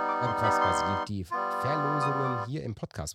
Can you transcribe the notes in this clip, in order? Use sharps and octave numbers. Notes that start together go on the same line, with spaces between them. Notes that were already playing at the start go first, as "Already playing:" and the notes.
Already playing: G3 B3 D#4
D6
C6
B5
C6
G3 B3 F4
D#6
D6